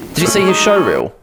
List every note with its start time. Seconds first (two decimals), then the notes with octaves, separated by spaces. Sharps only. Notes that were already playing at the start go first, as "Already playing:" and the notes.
0.21 A3 C#4
0.36 G#3
0.42 C#4
0.49 F#3 D#4
0.63 F#3
0.77 C#4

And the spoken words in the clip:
did you see his show reel?